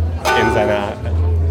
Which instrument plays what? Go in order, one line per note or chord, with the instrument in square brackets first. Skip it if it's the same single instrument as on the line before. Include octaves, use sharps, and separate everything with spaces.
[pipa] F#4 G4 A4 D#5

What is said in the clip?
in seiner